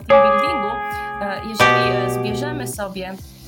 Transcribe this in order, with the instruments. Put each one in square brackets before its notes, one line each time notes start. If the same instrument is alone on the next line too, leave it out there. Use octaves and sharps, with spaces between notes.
[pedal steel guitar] G#4 D6 [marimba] C#5 G#5
[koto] B2 G4